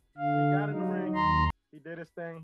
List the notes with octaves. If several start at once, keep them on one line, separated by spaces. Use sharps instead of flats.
D3 F5
F#3 D#4
D#2 A#5 C6